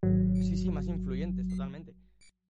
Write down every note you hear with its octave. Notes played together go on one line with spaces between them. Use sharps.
G#1 F#3